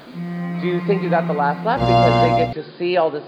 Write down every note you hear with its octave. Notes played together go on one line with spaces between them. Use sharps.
F3
B1 A#2 F5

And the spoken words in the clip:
Do you think you got the last laugh because they get to see all the